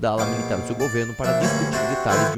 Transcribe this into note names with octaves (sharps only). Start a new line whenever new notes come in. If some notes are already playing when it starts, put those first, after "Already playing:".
A#1 B2 F5 D6
D5
A#1 D4 E5
D2 G2 A#3 C#4 A#5 B5
C3 D4 F#4 C5
D3 D#3 F3 C4 E4 B4